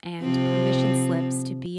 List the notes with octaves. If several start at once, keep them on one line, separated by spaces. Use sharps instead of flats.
C3 F3 C4